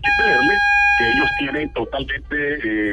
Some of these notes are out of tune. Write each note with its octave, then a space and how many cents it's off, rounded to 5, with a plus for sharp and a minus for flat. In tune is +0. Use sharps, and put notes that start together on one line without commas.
G#5 -30